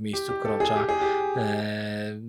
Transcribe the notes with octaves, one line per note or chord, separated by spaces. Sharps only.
G4
G4
A4
G#4
G4
G#4
G4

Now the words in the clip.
miejscu krocza, e,